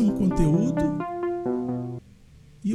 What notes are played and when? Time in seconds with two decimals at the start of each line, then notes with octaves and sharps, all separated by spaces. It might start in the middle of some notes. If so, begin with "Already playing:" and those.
Already playing: E3 G3
0.08 C3
0.31 D4
0.54 E3
0.77 D4
1.00 F4
1.23 F4
1.46 B2
1.68 B2